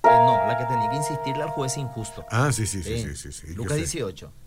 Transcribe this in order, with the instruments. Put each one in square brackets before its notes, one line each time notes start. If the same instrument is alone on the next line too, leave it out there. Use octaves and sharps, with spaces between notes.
[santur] A#4 E5 F5 G#5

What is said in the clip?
Eh, no, la que tenía que insistirle al juez injusto. Ah, sí, sí, sí, sí, sí, Lucas 18.